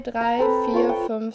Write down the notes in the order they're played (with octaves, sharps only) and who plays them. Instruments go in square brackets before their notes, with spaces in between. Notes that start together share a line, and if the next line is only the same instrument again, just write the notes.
[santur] A#5
C4 A4 B4
F4 C#5
G5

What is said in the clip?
3, 4, 5,